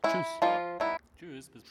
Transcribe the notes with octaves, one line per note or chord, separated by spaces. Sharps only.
G#3 C#4 E4
F3 G3 A#3 D#4 F4
G3 B3 D#4 E4